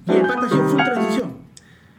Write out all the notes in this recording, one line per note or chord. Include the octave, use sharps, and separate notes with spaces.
F#3 B3 C4 D4 E4 F#4
G#5 G6
B3 D#6
C3 D#3 G3
F#5 F6 G#6 C#7 F7
G3 A3 F4